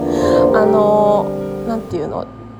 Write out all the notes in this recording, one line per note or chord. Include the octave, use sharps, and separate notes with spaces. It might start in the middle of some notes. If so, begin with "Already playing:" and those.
Already playing: E2 D3 F3 A#3 D4
A4 C5
D3 G3 C4 G4 A#4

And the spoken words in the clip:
あのなんていうの？